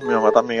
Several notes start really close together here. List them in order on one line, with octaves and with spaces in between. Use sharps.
G#4 A5 A4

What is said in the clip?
Mi mamá también